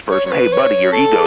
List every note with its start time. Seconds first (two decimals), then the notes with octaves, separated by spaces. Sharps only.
0.11 C#5
0.26 C#5
0.32 B4
0.53 C#5
0.93 A4